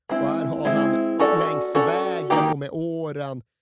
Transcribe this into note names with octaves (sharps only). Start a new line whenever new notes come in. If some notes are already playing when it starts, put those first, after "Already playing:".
G#3 C4 E4
G#3 C4 E4
C#4 F#4 A4 D5
C#4 F#4 A4 D5
D#3 F#3 A#3 D#4 G4